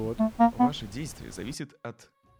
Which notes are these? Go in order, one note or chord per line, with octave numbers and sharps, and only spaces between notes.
A3
A#3
B3